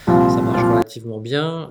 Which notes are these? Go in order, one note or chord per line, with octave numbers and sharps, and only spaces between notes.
C2 A#2 F3 C4 F4
A#2 F3 C4 F4